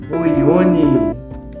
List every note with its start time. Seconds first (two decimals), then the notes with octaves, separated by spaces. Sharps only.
0.13 E4
0.25 D4
0.36 F4
0.48 E4
0.59 D4
0.71 D4
0.83 E4
0.95 E4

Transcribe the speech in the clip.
Oi, Ione,